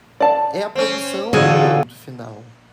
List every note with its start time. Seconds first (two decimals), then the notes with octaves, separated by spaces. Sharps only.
0.20 D5 A5
0.75 C4 C#4
1.33 E2 D3 C#4 F4 F#4 G#4